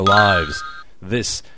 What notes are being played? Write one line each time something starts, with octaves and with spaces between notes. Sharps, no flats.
D#6
F6
G6